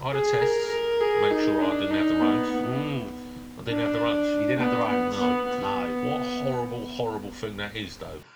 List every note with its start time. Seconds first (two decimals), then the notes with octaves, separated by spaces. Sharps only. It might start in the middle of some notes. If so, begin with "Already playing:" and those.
0.12 G#4
0.42 A#4
0.71 A#4
1.01 G#4
1.31 D#4
1.61 D4
1.91 D#4
2.21 B3
2.50 B3
3.69 D4
4.58 B3
4.88 B3
5.18 B3
5.48 B3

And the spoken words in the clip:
I had a test. Make sure I didn't have the roads. Mm. I didn't have the roads. you didn't have the roams. No. No. What horrible, horrible thing that is, though.